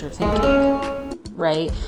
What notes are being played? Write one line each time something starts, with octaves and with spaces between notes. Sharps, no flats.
G#3
A3
C#4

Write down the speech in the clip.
their thinking. Right?